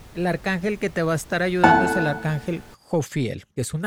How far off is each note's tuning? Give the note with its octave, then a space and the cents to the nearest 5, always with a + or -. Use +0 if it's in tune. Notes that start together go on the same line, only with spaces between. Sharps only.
A3 +20 F#5 -5 A5 -25